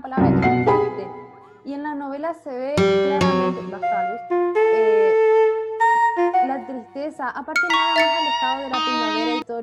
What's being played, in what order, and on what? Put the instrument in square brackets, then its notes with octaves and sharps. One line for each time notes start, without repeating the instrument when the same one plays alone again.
[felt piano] C2 F#2
B2 F#5 C7
G4 G#4 B5
[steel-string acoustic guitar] G3
F#3
[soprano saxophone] F5
F4
A4
A#5
F4
F#5
[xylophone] F6 C#7
[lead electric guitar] A#5 [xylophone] C#6 B6
[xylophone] E5 A6 C#7
[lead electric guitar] D#4